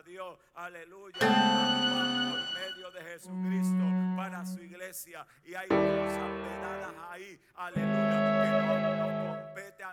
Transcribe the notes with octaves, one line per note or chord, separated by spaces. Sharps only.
C#3 G#3 A3 B3 C4 A4 A5 F#6
F#3
D#2 G3 E4 A4
D#3 G#3 C#5 E5